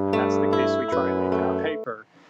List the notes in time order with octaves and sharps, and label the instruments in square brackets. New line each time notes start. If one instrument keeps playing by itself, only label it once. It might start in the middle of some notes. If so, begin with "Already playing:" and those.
Already playing: [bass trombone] G2
[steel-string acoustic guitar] A3
E4
[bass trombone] F#2 [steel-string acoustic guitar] B4
[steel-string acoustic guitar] A3